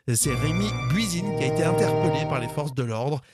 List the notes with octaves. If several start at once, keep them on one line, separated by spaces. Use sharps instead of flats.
A#1 B2 D6
A#1 C3 D#3 A#4